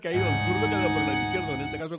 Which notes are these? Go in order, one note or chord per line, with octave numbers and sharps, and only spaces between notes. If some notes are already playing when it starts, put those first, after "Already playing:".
A1 D2 G#2 D#4 F#5 G#5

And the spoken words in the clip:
que ha ido, el zurdo que ha ido por el lado izquierdo, en este caso